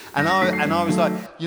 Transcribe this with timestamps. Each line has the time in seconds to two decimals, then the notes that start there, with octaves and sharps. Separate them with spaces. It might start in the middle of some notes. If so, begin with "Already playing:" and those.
0.18 G2 A#6
0.29 A#6
0.41 D#3 F#3 A3 B6
0.53 C7
0.64 G2
0.88 D#3 F#3 A3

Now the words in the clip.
And I, and I was like, you